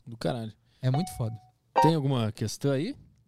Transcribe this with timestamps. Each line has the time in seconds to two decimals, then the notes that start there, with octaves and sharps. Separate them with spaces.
0.94 F#5
1.76 C5 G5 A#5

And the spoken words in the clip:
Do caralho. É muito foda. Tem alguma questão aí?